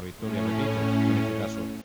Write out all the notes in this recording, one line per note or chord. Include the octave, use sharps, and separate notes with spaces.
A2 C#4